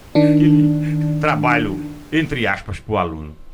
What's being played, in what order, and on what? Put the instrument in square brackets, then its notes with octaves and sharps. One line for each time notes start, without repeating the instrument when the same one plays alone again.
[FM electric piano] D#3 D4